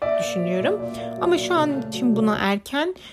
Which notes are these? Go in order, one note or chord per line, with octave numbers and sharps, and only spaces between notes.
A#2 D5 E5
A#3
F#3
A#2
A#2
A#3
F#3
A#2
C#3
A3
F#3
C#3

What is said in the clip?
düşünüyorum. Ama şu an için buna erken